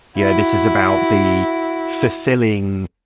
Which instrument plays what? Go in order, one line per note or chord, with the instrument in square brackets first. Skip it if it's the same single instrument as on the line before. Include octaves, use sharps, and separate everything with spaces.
[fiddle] E4 F#4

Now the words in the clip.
You know, this is about the fulfilling.